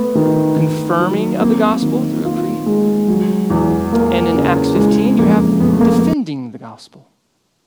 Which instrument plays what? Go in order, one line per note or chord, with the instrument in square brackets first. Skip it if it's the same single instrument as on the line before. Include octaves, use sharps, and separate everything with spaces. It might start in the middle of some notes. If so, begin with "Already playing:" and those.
Already playing: [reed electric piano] A3 [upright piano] B3
[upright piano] D#3
D#3
F#3
[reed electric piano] A#3 [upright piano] C4
[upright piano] D#3
F4
G#3
F#3
E2
A#3
C#3
[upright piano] E3 [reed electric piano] G#3
[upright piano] F2 [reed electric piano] A#3
[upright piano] F2 [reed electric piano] B3
[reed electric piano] A3
A#3